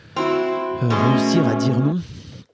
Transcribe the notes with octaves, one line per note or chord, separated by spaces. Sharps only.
C4 E4 F#4
B2 G#3 A3 C#4